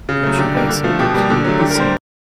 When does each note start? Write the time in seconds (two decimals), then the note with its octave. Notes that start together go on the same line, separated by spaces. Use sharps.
0.09 C#3
0.23 F#3 A3
0.38 D3 G4
0.54 G3 A#3
0.69 D3
0.84 F3 A3
0.99 B2 G4
1.14 G3 A#3
1.30 D3
1.45 F#3 A3
1.59 D3 G4
1.71 A#4
1.75 G3 A#3 C5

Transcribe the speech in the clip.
очень нравится опыт Додо Пиццы.